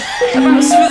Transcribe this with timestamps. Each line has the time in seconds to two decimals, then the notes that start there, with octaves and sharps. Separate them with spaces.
0.21 B4
0.34 C4
0.49 D4
0.71 F5